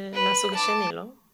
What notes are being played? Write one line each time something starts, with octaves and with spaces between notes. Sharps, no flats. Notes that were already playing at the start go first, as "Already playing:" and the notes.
B4
A5 D6